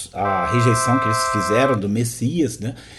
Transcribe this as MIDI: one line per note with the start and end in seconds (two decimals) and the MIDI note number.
0.24 1.74 72
0.24 1.74 76
0.24 1.74 86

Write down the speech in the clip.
a, a rejeição que eles fizeram do Messias, né?